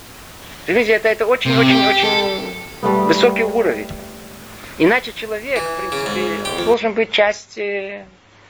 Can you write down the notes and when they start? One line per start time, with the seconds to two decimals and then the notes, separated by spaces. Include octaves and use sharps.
1.46 C3
1.70 G4
2.04 A4
2.83 G3 A3 B3
5.56 E3
5.92 C#3
6.06 G#2
6.45 G4
6.59 F2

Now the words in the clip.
Видите, это, это очень-очень-очень высокий уровень. Иначе человек, в принципе, он должен быть частью